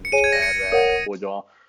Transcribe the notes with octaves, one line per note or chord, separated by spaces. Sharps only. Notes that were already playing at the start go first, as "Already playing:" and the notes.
C#7
G#4 C#5 G#5 D#7
G#6
A#6
C#7
A#4 C#5 F#5 D#6